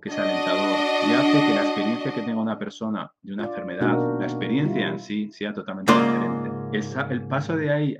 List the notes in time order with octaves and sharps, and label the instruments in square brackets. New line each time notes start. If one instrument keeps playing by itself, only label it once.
[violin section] D4 F#4 D#5
[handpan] F4 D5
B2 A#3 D4 D#4 F#4 A#4
G3 E4 F4
[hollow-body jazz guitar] G#2 C#3 A#3 F4 D5 C6